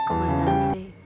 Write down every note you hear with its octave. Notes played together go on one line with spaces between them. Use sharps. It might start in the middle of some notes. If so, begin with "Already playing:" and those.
Already playing: A5
E2
C#3
G3 G5